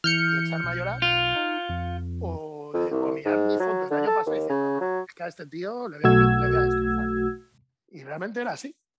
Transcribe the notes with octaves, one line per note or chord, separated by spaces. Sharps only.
E3 F6 G6 C#7
B1
F4
D#4
F2
F2
C2
G#2
F#3
D3
A4
D#2
C#3
F#3
B1 A3 F#4 E6 G#6